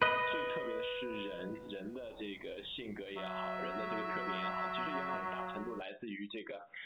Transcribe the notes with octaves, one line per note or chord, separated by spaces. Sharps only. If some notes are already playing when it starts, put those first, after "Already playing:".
B4 D#5
F#3 E5